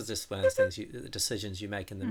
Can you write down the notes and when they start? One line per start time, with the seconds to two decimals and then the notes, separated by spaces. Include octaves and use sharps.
0.43 C5
0.57 C5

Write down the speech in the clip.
is just one of those things you the decisions you make in the Mhm.